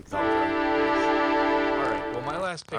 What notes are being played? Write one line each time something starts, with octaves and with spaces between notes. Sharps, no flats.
D4 E4 G4 A4